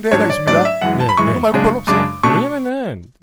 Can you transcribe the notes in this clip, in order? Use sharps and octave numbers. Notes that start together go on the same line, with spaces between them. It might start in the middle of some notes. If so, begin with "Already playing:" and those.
G#2 F#3 A3 D4 C#5
D5
G#2 F#3 A3 D4 D5
E5
F#2 E3 G#3 F#5
A5
B5
F#2 E3 G#3 C#6
F#2 C#3 G#3 D4
F#2 C#3 G#3 D4 D6
B2 A3 D4 C#6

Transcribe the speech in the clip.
대회가 있습니다. 네, 네. 그거 말고는 별로 없어요. 왜냐면은